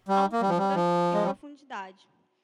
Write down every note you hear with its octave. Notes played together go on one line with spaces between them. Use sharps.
G3
A#3
G3
F3
G3
F3
G#3
G3